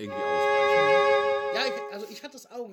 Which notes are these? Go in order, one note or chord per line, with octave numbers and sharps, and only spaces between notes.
G#4 C#5